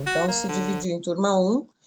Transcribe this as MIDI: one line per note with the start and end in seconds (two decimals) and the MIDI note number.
0.06 0.24 66
0.28 0.46 58
0.49 0.80 50